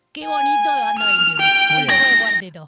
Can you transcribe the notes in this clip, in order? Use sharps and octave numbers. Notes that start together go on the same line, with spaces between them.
G#5
F6
G5
A#6